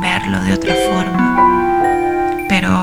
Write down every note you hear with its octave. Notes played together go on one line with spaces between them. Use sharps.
G4 C5 F#5
G#3 F#4
F#3 B3
F4 G5
A#6
D7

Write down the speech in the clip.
verlo de otra forma. Pero